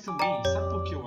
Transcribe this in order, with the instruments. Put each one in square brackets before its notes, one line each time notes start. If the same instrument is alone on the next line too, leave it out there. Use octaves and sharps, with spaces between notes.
[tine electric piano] G#5 D6
[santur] D5 [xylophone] G5 A#5
[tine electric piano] F2 G4 [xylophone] C#5